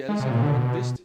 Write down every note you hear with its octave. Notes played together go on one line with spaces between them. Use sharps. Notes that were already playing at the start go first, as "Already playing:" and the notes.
G#3
C3
A#2
D3
B2